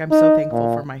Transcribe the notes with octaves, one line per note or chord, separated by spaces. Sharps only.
D#4
A#2